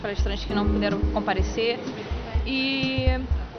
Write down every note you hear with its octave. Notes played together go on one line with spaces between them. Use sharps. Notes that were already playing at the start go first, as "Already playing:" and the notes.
D#3 G#3 A3 B3 G4